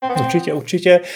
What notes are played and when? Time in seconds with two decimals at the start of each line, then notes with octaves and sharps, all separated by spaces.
0.02 C4
0.09 B3
0.16 C4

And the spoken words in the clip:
Určitě, určitě.